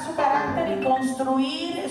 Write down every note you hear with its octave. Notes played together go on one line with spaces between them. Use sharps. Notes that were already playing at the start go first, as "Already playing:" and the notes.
D5 D#5 A5 C6 C#6 D#6
D3 G#3 F#5 C6 G6
G#1 C4
G3 G4
E7
A#6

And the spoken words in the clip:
su carácter y construir